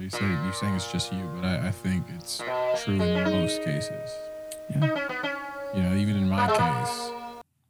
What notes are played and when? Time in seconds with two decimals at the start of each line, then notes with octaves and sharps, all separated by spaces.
0.13 A#2
2.39 A#2
2.47 B2
2.74 A#3
2.99 G#3
3.15 C#4
3.25 D#4
4.82 D#4
4.95 C#4
5.09 B3
5.23 C#4
6.38 A#3
6.48 G#3
6.58 A#3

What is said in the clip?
you say you're saying it's just you, but I, I think it's true in most cases. Yeah. You know, even in my case,